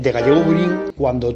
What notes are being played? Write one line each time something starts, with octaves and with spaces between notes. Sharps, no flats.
C#4 G4 A#4 B4 D5
G3 G4
D#4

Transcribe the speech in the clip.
de Gallego Burín, cuando